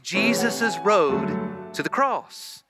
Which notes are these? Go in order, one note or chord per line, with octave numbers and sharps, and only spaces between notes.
C3 E3 A3 C#5
F#5
G#5
A5
G2 D3 F#3 A3